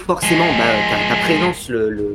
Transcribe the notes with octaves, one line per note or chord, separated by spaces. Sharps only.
F3 G#3